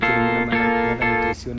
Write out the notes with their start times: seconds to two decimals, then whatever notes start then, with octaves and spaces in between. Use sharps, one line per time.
0.02 A#3 F4 A4
0.52 A#3 F4 A4
1.02 A#3 F4 A4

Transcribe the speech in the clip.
tienen una mala, mala nutrición